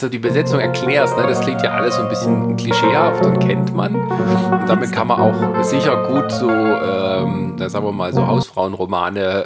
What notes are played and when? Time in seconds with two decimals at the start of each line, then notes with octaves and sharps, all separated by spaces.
0.25 C3 F3 A#3 A4 C5
0.37 A4 C5
0.50 F#4 A#4
0.61 F4 A4
0.75 F4
0.87 F#4
0.99 A#4 C#5
1.12 C5 D#5
1.23 A#2 F#3 A#3 C#5 F5
1.36 D#5 F#5
1.48 C#5 F5
1.61 F5
1.69 D#5
1.79 C#5
1.87 C5 D#5
2.22 A#2 F#3 A#3
2.71 A#4 C#5
2.83 A4 C5
2.96 F4 A4
3.08 F#4
3.20 C3 F#3 A3
3.94 A#4
4.03 A4
4.11 F#4
4.18 A2 F#3 A#3 F4
4.35 F#4
4.52 F#4
5.17 A2 F#3 A#3 F#4
5.30 F4 A4
5.42 A4 C5
5.54 A4 C5
5.67 C5 D#5
5.83 C5 D#5
6.16 A3 D#5 F#5
6.20 A2
6.32 C#5 F5
6.49 C#5 F5
6.65 C#5 F5
7.14 C#3 F3 A#3
8.13 C3 F#3 A#3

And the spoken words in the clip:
so die Besetzung erklärst, ne, das klingt ja alles so ein bisschen klischeehaft und kennt man. Und damit kann man auch sicher gut so, ähm, da sagen wir mal, so Hausfrauenromane,